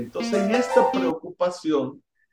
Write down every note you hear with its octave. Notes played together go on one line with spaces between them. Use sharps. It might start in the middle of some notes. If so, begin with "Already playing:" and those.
A#3
D5 E5 F5
B4 G5 E6 B6
C5 G5 A5 A#5
C4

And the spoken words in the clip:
Entonces, en esta preocupación,